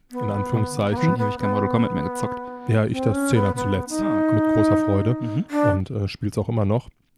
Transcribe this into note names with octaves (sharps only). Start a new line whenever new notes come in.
B3
A#3
B3
B3
B3
C4
C#4
B3
B3
D#4
D4